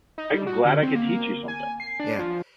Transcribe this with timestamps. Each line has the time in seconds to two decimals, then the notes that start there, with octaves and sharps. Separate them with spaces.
0.18 D#4
0.33 G3
0.47 F#4
0.65 D3
0.82 C4
0.95 A#3
1.48 G#5
1.80 C7
2.00 D4
2.19 F3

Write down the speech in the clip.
I'm glad I could teach you something. yeah